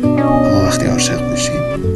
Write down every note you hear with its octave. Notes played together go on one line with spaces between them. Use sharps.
C#4 D#5
D5